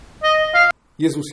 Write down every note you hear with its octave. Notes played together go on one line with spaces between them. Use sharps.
D#5
F5